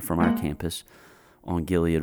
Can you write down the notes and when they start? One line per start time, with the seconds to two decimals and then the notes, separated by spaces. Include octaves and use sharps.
0.20 G#3 A#3 F#5